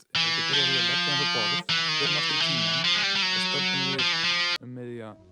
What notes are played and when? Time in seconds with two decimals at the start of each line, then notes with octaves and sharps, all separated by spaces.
0.16 E3
0.53 F3
1.69 E3
1.88 D#3
2.07 F3
2.18 E3
2.29 D#3
2.40 E3
2.84 F3
2.95 G#3
3.03 G3
3.16 G3
3.22 F#3
3.99 F3
4.13 E3
4.24 F3